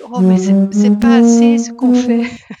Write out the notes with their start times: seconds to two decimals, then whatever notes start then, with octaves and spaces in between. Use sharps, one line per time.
0.16 F#3
0.44 G3
0.73 G#3
1.01 A#3
1.81 C4
1.85 B3
2.06 A#3